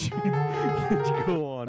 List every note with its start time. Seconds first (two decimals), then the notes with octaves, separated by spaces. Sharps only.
0.12 C#3 G#4
0.32 D3 A4
0.53 D3 G#4
0.69 G#4
0.76 D3
0.83 C#3 G4
0.99 A#4
1.14 A4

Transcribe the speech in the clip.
nu. deci go on.